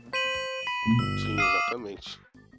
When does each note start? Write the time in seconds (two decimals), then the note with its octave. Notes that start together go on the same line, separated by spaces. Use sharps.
0.13 C5 B6 D#7 F#7
0.67 B5
0.99 G1 E6
1.38 F5 D6 D#6 C7 D#7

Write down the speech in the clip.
né? Sim, exatamente.